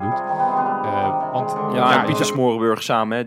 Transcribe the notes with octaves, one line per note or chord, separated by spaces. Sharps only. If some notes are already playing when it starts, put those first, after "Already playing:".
Already playing: G3 F4 G#4
C3
D#3
B3
C3 C4
B3 D4
G3
C3
D#3
C3
G#3
D3
D3
G#3 C4
G#3